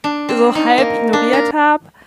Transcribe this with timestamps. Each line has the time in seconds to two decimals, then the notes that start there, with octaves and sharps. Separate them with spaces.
0.04 D4
0.29 C4
0.55 D#4
0.78 A#3
1.13 D4
1.33 A#4